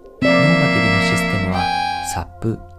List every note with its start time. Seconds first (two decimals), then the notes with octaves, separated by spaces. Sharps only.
0.22 F3 A#3 C4 D5 E5
1.52 G5 G#5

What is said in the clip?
ノーマティブのシステムは SAP、